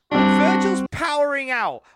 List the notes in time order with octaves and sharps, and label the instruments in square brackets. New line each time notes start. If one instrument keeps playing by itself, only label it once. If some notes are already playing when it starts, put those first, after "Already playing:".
[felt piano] G3 C4 [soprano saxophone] D4 [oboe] F#4